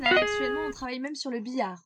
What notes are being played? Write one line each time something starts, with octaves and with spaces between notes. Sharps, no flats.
F5
F#4
D#5
G#4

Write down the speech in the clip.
Là, actuellement, on travaille même sur le billard.